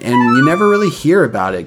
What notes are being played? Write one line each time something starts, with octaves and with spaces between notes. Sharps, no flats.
B5
A5
E6
F#6
D6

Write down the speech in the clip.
And you never really hear about it.